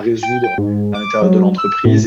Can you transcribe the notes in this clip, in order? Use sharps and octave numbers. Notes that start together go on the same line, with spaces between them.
G5
G5
G#2
D6
F#3
E6
A2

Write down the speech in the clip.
résoudre à l'intérieur de l'entreprise